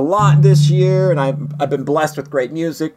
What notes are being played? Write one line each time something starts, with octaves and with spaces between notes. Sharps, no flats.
D3 F3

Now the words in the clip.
lot this year, and I've I've been blessed with great music,